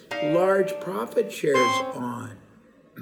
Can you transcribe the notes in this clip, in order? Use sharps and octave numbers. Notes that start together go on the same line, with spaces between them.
D4 D#4 F5
C4 C#4 C5 C6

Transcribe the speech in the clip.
large profit shares on.